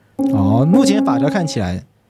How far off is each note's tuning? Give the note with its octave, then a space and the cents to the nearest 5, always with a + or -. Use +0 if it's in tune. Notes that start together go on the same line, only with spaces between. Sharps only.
C#4 -35
C#4 -30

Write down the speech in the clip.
哦，目前法条看起来